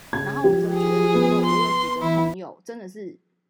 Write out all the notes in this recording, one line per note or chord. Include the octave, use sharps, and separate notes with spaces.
C#3 G#6
F3 G4
G#4
B3
C6
E3 E4